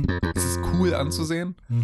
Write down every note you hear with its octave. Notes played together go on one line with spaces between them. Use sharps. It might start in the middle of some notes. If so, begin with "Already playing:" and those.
F#2
F2
E2
F2